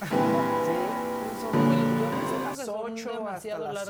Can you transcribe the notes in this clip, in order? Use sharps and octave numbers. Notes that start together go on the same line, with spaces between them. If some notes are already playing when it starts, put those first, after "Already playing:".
A#1 G2 E3 C4 B4 G#5
G2 A#2 D3 F3 F#3
G1 C3